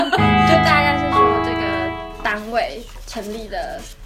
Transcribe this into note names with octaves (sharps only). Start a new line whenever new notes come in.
D#2 G#2 E4 F#5 G#5 D#6 C7
G#4 C#6